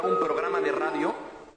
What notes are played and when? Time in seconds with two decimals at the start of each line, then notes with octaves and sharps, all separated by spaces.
0.03 A#4
0.30 G#4
0.47 G4
0.60 D#4
0.76 F4
0.89 A5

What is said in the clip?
haga un programa de radio,